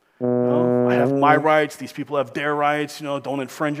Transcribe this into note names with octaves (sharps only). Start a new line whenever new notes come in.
B2
C#3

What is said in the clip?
You know, I have my rights, these people have their rights, you know, don't infringe